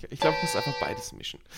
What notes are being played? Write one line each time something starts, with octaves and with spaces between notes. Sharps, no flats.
G4 B4 C#5 A5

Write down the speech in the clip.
Ich glaube, ich muss einfach beides mischen.